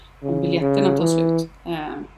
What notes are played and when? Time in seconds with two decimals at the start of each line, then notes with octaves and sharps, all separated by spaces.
0.23 C#3
0.61 C#3
1.00 E3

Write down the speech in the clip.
om biljetterna tar slut. Eh,